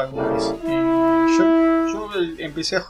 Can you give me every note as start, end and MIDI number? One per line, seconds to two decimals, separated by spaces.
0.13 0.52 49
0.13 0.52 55
0.13 0.52 58
0.13 0.52 64
0.13 0.52 69
0.61 2.05 64